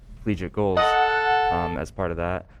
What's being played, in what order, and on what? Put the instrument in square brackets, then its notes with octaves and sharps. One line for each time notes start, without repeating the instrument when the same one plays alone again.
[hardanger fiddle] A4 [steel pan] D#5 [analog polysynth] F#5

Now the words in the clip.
collegiate goals um, as part of that.